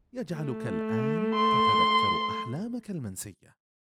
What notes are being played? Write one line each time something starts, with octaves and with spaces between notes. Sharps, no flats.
A3
C6